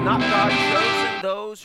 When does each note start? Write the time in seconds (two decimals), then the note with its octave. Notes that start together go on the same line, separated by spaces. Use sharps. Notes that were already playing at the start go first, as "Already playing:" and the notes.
Already playing: E2 C3
0.21 C4 E4
0.51 D4 G4
0.76 E4
0.81 D4 G4